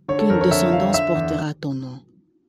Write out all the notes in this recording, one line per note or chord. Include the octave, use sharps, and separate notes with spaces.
D3 C#5
A4
F2 A#4
C#5
D3 E5
D3 F5
D3 E5
E2